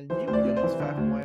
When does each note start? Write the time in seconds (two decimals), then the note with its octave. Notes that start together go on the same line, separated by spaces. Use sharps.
0.10 E3 C5
0.27 D2 C5
0.33 D5
0.45 C3
0.57 C5
0.63 E3
0.80 D3
0.97 D2